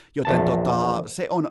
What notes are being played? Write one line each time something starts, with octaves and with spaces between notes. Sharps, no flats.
A#1 E2 A5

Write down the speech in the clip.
Joten tota, se on